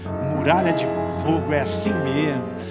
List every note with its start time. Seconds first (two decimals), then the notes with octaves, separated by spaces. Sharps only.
0.05 F#1 D#4
0.35 C3 F4
0.43 E4
0.49 D#4
0.57 E4
0.65 F3 G#4
0.95 F2 G#4
1.25 B1 A4
1.55 G#3
1.85 C4 G4
2.15 B2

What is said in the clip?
Muralha de fogo, é assim mesmo.